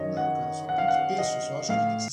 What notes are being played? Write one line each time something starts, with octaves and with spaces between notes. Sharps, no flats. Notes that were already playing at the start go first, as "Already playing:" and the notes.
Already playing: F#2 D#3 C#5 D#5
F#5
F#5
F5
F#5
D#5
A2 F5